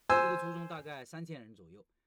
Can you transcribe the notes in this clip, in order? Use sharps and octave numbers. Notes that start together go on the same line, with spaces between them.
C5 G#5 E6